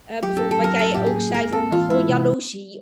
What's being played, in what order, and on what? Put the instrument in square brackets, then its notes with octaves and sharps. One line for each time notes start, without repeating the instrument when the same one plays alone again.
[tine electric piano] F#3 [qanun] G4
[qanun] A4
[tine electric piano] C#4
[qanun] A4
[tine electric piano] F#3 [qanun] A#4
[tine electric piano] A#3 [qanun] A4
[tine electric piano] A2 [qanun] G4
[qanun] G#4
[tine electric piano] A#3
[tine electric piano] G#3 [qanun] A#4
[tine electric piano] C4 [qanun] A4
[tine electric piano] E3 [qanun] F4
[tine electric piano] G#3 [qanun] E4
[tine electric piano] C3